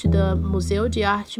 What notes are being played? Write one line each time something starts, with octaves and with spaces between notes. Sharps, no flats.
E2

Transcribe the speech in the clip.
to the Museu de Arte